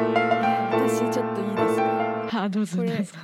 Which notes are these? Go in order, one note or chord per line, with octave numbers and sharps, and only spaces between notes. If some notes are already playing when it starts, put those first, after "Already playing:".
Already playing: A#2 A3 E4 E5
F5
F5
G5
A#2 A3 E4 A5
A#2 A3 E4 A5
G5
F5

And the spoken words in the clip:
えー私ちょっといいですか？はあどうぞどうぞ。